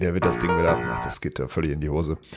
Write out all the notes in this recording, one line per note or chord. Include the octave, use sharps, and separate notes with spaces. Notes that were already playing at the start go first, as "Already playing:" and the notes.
A#1
A#4
A#1